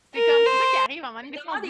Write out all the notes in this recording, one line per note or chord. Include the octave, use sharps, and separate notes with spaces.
A#4
C5